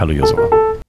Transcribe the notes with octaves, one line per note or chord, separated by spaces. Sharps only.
A4
A#4
A4